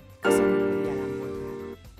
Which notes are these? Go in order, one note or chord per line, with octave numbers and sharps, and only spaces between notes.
A#2 G3 A#3 D4 F6